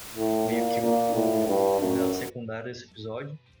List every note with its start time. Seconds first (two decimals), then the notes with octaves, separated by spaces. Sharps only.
0.17 A2
0.50 A#2
0.82 A#2
1.14 A2
1.48 G2
1.81 F#2